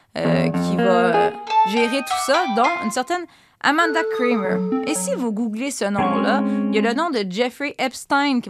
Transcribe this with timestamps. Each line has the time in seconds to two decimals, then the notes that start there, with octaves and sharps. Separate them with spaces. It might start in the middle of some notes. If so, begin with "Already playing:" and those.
0.25 E2
0.54 F2
0.79 A#3
1.14 G#4
1.47 A4 A5
1.77 D#5 G5
2.10 E5 F#5 D6
2.34 G5 B5 D6
2.64 F4 F5
3.81 A4 F#6
4.14 D#6
4.45 F#3
4.72 C4
4.95 F#3
5.99 G#3 C4 C#4 C#6